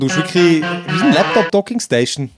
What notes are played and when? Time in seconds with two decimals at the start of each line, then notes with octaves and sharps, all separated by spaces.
0.09 F#3
0.36 F3
0.62 F3
0.88 F#3
1.01 C#3
1.11 D3
1.19 D#3
1.29 E3